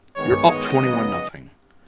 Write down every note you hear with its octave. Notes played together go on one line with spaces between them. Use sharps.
G#2 D#3 G#3 B3 C#5
D#3 G#3 B3 D#5
C#3 F#3 B3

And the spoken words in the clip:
You're up twenty one nothing.